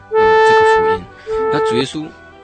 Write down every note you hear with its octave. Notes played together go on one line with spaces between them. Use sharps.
A4
A4